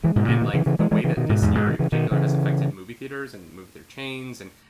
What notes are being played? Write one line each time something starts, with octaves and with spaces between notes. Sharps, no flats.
E3 G#3
G#2 B2
A#2 C#3
B2 D#3
C#3 E3
C#3 E3
E3 G#3
E3 G#3
C#3 E3
B2 D#3
G#2 B2
E2 G#2
G#2 B2
B2 D#3
C#3 E3
B2 D#3
C#3 E3